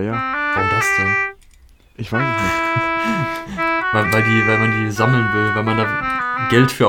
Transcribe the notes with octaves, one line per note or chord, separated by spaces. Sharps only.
C4
D4
A4
G4
G4
F#4
E4
E4
F#4
G4
F#4
E4
D4
C4
B3
C4
B3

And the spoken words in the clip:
ja. Warum das denn? Ich weiß es nicht. Weil, weil, die, weil man die sammeln will, weil man da Geld für